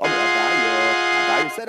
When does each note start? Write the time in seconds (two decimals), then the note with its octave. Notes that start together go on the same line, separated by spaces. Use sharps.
0.04 F4 G#4 D#5 F#5 C6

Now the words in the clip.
Um, Abaya, Abaya said.